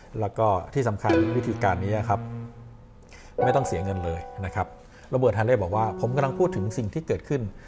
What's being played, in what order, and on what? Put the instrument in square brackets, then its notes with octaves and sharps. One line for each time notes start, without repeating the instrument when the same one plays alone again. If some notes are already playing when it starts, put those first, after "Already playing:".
[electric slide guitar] A#2 [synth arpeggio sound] E4 B4
[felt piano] B4 C#5 F#5 G5
[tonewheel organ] F#3